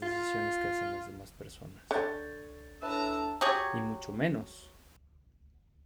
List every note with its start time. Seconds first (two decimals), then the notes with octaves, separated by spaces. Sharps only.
0.03 F4
1.91 D3 C#5 G6 A6
2.82 A2 D4 B4 E5 A5 A#5 E6
3.41 F#3 G4 G#4 C#5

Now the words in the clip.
decisiones que hacen las demás personas. Y mucho menos